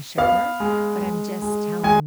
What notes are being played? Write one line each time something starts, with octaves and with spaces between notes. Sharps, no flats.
B3 F5
G#3
G#3
G#3
G#3 G#5